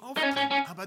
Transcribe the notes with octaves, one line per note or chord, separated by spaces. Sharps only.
D#4
C#4
C#4
C#4